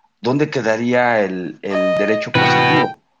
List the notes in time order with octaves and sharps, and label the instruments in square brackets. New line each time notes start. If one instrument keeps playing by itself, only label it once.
[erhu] D#5
[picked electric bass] A2 C3 E3 [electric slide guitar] F#4 B4 [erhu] G5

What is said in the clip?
¿dónde quedaría el, el, derecho positivo?